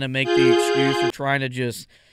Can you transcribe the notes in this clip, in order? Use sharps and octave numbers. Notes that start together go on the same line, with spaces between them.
F4 G#4 G6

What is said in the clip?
to make the excuse or trying to just,